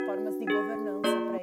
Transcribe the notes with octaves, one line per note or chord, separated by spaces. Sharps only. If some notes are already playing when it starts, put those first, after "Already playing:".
Already playing: D4 F#4 B4
D4 G#4
A#3 F4 G#4 D5